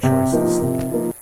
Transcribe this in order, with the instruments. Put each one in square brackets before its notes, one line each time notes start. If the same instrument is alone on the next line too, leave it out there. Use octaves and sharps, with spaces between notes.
[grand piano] C3
F3 A#3 D#4
C3
F3 A#3 D#4